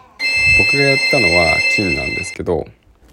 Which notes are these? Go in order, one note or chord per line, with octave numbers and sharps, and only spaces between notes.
C7 E7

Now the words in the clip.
僕がやったのは金なんですけど